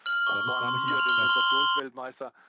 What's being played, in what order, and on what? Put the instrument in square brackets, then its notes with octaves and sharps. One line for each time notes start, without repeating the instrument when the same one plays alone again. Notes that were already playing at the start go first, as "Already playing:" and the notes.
[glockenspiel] F6 F#7
C#6
C6
C6
F6 F#7
F7
F6 G7
F#7
C6 G7
F#7
C6 G7
F#7